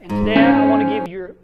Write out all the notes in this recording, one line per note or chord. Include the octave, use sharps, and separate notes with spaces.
G#2
C#4 C5 C#5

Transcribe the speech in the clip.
And today I want to give you